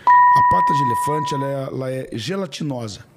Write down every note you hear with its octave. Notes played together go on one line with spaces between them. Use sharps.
B5 A#6